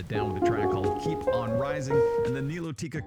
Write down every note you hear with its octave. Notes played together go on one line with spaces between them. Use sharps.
G#4
F#4
F4
G#4
F#4
G#4
G#4
C5
C#5
C5
A#4